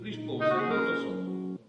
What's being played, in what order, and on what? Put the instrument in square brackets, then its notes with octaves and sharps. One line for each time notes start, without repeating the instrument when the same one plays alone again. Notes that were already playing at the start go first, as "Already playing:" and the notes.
Already playing: [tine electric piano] A#2
D#4
C#3
[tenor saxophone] D#4
[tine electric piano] A#3 [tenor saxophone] F#4
[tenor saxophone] G#4
[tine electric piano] C#4 [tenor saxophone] A#4
[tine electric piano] C#4
F#3
F#4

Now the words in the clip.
Rispose non lo so.